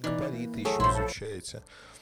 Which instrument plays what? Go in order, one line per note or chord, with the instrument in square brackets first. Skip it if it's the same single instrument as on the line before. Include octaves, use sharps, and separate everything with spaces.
[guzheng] E3 [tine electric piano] D#4 D5
[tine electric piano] A#3
[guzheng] F#3 A3 [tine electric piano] G#4 A4
[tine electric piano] A#1 E5 [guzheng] F3 E4 [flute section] C6
[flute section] A4